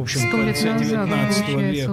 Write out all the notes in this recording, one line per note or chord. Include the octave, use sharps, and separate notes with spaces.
F4
D3
G#3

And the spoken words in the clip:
общем, в конце назад, 19 века.